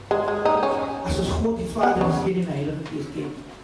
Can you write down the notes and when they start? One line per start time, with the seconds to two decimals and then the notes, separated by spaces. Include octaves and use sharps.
0.11 G#3
0.28 G#3
0.45 D#4
0.63 C#4
1.83 B3
2.01 C#3